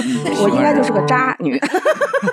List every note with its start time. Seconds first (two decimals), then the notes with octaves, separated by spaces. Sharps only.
0.14 D3
0.25 E3 B3 D4 G4 B4
0.44 A3
0.49 G3
0.71 E3 B3 D4 A4 D5 G5
0.95 D3
1.17 D4